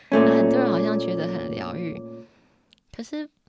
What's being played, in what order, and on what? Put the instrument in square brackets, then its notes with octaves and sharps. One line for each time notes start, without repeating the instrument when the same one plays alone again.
[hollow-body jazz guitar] A#2 A3 C#4